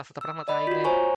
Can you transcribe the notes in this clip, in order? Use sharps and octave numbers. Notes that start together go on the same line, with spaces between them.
E6
D5 D#5 B5
F4 F#4
C5 C#5 G#5 A#5 C#6